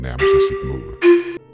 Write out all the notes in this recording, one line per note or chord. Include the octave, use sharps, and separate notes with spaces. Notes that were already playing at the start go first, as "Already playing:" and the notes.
G4
F4